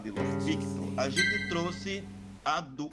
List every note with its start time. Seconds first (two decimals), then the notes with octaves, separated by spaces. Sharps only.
0.16 G2 C#3
1.16 G6 B6 C7